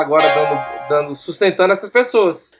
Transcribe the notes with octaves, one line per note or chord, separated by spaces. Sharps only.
C#5 D#5 F5 G5 G#5 C6